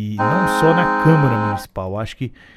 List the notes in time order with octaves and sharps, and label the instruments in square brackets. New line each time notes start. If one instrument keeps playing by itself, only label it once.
[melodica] G#3 C4 D#4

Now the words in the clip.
e, não só na Câmara Municipal, acho que